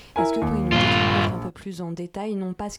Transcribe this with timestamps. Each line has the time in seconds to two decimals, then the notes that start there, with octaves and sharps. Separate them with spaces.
0.16 E4 A#4 G#5
0.42 D#2
0.72 A#1 G2 F4